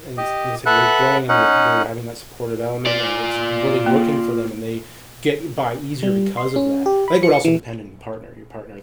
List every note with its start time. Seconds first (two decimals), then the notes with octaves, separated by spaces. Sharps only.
0.17 G4 D#5
0.66 A4 B4 E5 F#5 F#6
1.29 C#4 D#4 F#5
2.86 F4 D5
3.86 A#3
6.03 G3
6.37 C6
6.56 C#4
6.86 G4
7.08 B5
7.23 C#7
7.45 E3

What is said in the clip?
And like I said, you're growing and they're, they're having that supportive element and it's really working for them and they get by easier because of that. I think it would also depend on your partner, your partner.